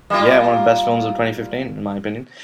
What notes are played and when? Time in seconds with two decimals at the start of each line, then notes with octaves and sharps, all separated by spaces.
0.10 G3 A#3 F4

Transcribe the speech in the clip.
yeah, one of the best films of 2015, in my opinion.